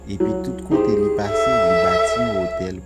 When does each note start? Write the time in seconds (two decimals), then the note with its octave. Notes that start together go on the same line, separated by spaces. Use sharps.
0.20 F#3
0.71 D#4 G4 G#4 C5
1.29 A4 E5